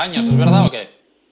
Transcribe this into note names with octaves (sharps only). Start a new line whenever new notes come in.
A#3
C3
F3